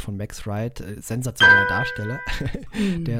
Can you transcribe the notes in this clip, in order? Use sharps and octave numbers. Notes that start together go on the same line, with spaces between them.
B4 G6 G7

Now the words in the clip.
von Max Wright, äh, sensationeller Darsteller, der